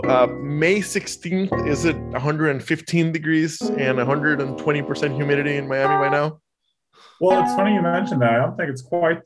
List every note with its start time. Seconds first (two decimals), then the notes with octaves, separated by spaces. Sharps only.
0.03 C2 D4 F4 B4 C#6 B6
1.51 D#1 F4 C#5 C6 A#6
3.61 G#3 A3 B3
4.04 D#2 B3
5.84 G4 G5 A#5
7.31 B3 G#5